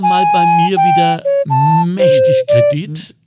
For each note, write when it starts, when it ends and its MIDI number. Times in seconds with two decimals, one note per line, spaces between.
0.03 0.66 80
0.76 1.13 79
1.25 1.42 73
1.50 1.81 81
1.99 2.41 72
2.48 2.70 74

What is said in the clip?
mal bei mir wieder mächtig Kredit.